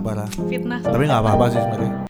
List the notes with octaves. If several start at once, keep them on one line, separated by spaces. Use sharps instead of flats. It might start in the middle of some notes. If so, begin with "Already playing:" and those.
Already playing: G2 F3
F3 G#3
C2 D5 F5
D#5 G5
C3 G3 A#3 D#5 G5
D5 F5
C2